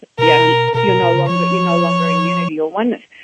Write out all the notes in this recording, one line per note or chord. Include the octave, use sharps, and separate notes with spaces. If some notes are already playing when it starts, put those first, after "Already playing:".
B2 A#4
B2 A#4
B2
B2
C#3
F3 C#5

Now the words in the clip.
yes. Um, you're no longer you're no longer in unity or oneness.